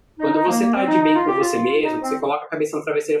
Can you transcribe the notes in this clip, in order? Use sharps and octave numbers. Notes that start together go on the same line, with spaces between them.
D#4
D#4
A#3
A#3
C4
D#4
D#4
F4
G4
F4
D#4
C4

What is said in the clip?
Quando você está de bem com você mesmo, que você coloca a cabeça no travesseiro